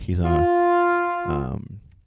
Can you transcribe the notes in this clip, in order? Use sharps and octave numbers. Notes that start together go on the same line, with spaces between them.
F4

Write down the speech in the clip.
He's on uh, um,